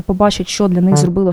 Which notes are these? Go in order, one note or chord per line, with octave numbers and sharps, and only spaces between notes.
D3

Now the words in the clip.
побачать, що для них зробило